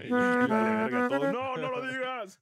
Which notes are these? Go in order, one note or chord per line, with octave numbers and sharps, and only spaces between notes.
B3
A3
B3
C#4
C#4